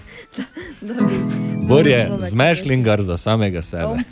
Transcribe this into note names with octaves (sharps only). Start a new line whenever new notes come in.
B2 D3 E3 F#3 G#3 B3